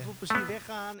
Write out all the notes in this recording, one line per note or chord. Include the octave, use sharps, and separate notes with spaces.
A3
B3